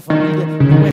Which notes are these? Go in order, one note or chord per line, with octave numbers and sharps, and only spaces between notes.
D#3
C#3
D#3